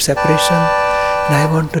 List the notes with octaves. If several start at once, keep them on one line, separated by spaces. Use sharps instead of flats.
B4 D5 G5 A5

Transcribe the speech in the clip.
separation, and I want to